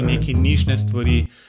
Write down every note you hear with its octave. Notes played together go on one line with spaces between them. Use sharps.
A1 D#3
E2 G2 C3 G#3
G#2
D#2 D#3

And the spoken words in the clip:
neki nišne stvari,